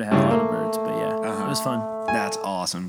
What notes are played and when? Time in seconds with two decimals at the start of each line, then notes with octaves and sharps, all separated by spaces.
0.11 G2 C#3 E4
0.31 A3 A#3
2.08 G#5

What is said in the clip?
have had a lot of birds, but yeah, Uh-huh. it was fun. That's awesome.